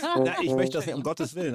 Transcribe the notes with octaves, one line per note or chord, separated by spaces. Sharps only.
C3
C3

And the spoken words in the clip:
nein, ich möchte das nicht, um Gottes Willen.